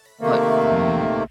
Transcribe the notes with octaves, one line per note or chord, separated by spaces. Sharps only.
C3 D#3 A3 A#3